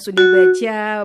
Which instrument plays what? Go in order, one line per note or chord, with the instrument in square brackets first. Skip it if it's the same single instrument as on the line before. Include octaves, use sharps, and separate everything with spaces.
[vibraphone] F#4